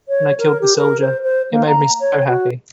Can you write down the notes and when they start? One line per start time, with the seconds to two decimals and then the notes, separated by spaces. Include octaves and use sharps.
0.08 C#5
0.39 A#4
0.61 G4
0.76 A#4
1.00 C5
1.23 C5
1.51 A#3
1.67 A#5
2.00 C#5
2.28 F#4